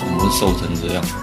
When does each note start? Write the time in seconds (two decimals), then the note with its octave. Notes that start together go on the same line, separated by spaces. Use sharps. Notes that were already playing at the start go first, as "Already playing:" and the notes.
0.01 C2 B2 F#3 C4 A5
0.13 C6
0.19 B5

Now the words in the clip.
怎么会瘦成这样？